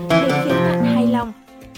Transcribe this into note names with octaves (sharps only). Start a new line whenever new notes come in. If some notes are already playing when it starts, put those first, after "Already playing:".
Already playing: F3
E3
C4
D3
C3 F3
A#2